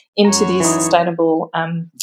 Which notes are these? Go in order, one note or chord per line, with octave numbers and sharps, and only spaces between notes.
F#2 F#4 C#5 A#5
E3 D#4